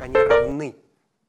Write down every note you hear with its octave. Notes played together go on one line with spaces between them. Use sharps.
A4 C5
A#4 D5